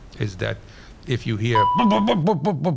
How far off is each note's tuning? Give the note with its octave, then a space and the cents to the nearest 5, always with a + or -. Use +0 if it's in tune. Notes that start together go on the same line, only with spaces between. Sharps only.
B5 +0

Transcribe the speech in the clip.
is that if you hear